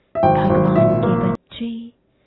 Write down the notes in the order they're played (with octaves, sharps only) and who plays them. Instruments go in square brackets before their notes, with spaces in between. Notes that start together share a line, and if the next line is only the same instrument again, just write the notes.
[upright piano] E5
G#1 G5
G#1
A#2 E5
A#3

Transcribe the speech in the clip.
भगवान के बच्चे,